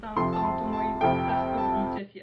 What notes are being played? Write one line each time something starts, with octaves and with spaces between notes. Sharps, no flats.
F2 C3 F3 A3 C6
A5
C6
A5
F2 C3 F3 A3 G5
G5
A5